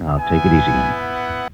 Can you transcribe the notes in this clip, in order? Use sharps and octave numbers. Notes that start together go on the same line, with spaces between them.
B3 E4 G#5
F#5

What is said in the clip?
Now, take it easy, honey.